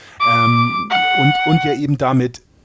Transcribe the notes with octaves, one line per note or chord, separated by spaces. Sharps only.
D6
F#5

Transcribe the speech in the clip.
ähm, und, und ja eben damit